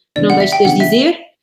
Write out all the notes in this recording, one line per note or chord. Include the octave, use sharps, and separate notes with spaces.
C#3 E3 B3 D4 D5
F#5
E5
G5
C#3 E3 B3 D4 F#5
E5